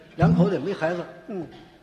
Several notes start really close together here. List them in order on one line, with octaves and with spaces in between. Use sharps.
E3 B3 F3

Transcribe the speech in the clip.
两口子也没孩子，嗯，